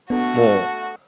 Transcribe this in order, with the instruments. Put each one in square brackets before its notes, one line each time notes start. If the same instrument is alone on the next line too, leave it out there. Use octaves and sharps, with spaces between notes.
[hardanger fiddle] A3 F#4 [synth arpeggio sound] B3 D4 A4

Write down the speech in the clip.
も